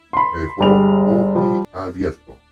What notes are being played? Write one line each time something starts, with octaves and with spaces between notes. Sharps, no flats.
B5 C6
G1 G3 G#3 F7
F3 G3